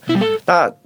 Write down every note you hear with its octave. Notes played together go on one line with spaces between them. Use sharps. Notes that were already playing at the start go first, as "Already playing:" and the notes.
E4
G3
A4